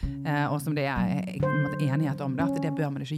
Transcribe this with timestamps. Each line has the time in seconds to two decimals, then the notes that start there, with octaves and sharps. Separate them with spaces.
0.03 C#3
0.96 F#3
1.40 D3 C5
2.40 C#4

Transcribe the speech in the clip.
eh, Og som det er eh, en enighet om, det, at det bør man ikke